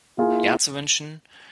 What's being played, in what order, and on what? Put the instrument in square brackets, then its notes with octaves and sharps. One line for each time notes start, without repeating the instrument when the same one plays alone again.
[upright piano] A#3 F4 G#4 [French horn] E4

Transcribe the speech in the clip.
Jahr zu wünschen,